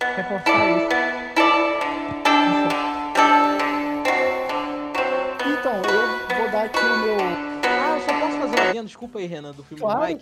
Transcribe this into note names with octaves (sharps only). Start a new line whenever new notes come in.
B3
E4 A4 D5
B3
E4 A4 D5
D3
G3 D4 A4
D3
G3 D4 A4
D3
F#3 C4
D3
F#3 C4
B3
F#4 B4
B3
F#4 B4
D3
F#3 B3
D3
F#3 B3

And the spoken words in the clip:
reforçar esse. Só. Então, eu vou dar aqui o meu ah, eu só posso fazer um adendo, desculpa aí, Renan, do filme claro, do Mike.